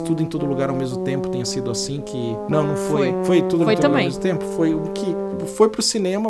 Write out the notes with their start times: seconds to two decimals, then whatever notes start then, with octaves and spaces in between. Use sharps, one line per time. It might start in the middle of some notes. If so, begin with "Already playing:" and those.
Already playing: E3
0.37 F3
0.91 F#3
1.44 G3
1.98 G#3
2.51 G3
3.04 F#3
3.58 F3
4.12 G3